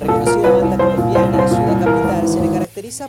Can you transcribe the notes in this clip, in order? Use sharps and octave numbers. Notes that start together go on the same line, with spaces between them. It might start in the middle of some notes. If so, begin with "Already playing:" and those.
Already playing: C2
A#2 A4
F3 A#4
C2 B4
C2
C2 C5
A#2
C2 C5
C2
C5
A#2
C2
E3 A#4
G#1
E3
G#1